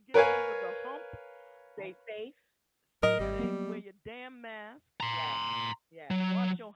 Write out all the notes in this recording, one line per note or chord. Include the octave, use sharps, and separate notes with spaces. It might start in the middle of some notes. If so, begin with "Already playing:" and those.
A#4 B4 C#5 F5 G#5
A2 F#3 A#4 D#5
G#1 G3
F#3 A#3 B3
A#5 C6
F#3